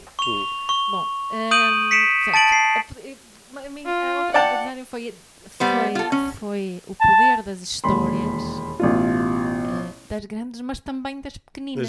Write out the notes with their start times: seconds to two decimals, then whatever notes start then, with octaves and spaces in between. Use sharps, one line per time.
0.19 C#6 F7
0.69 C#6
1.51 D#6 G6 D7 D#7 F#7
1.91 B6 C#7 D7 E7
2.34 A5 A6 D7 F#7
2.52 C7
3.85 F4
4.34 D5 F#5 G5 A5
5.60 G3 B3 C5
5.95 F4 A4
6.12 C#4
7.00 A5
7.84 E1 D#2 B5 C6
8.80 A1 B2 F4